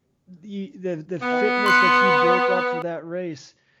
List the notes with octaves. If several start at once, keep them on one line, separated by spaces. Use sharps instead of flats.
B3
C6 F#6 C#7